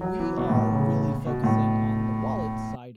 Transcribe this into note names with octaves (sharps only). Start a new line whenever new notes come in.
F#3
E3
B2
A2
B2
C#3
B2
A2